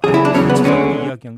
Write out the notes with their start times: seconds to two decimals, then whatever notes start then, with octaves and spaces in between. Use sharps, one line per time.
0.04 E2 C#3 F#3 G#4
0.14 E4
0.25 D4
0.35 E2 C#3 F#3 C#4
0.50 B3
0.64 D2 D3 G#3 C#4